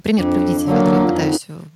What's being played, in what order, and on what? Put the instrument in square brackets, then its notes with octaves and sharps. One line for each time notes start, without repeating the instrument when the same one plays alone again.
[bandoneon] F2 [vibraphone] D4
[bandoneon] D3 F#3 A#3
[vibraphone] F4
[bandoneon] F2 [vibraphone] D#4